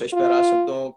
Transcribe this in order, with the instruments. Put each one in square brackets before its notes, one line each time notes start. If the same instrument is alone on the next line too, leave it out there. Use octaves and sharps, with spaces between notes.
[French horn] F4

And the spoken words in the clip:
έχει περάσει. Από τον